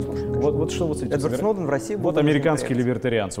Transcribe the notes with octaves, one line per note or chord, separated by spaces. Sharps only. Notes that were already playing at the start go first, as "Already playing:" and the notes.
Already playing: E2 B2 G#3 C#4 G#4
E2 B2 G#3 C#4 G#4
E2 B2 G#3 C#4 F#4
E2 B2 G#3 C#4 F#4
B2 G#3 E4
B2 G#3 E4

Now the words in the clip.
Слушает, вот, вот что вот с этим Эдвард Сноуден в России Вот американские либертарианцы.